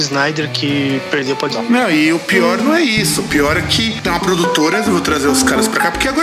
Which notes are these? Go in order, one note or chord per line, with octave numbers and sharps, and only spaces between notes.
E3
B2
G#2
F#3
A4
A#3
F4
E5
C#5
A#3
A3
D#3 D4
G3 A#3
E1 C2 G#3 C#4
D#2 G#2 D3 D#3
A1
G3
B4
C7
F5
F#2
E2
C4
D#2
A3
G#5
A1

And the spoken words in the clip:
Snyder que perdeu pra dar. Não, e o pior não é isso. O pior é que tem uma produtora resolveu trazer os caras pra cá, porque agora